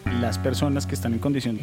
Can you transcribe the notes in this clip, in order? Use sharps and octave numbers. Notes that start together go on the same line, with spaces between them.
F#2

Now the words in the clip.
las personas que están en condición